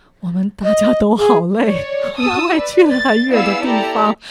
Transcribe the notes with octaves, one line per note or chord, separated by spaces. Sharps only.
D#5
G#4
C#5 D5
A5 D#6 E6
B4 D5
A6
B3 E4 G#4 D5 F5 E6
E4 G4 A4 D5 A#5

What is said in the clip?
我们大家都好累， 因为去了很远的地方，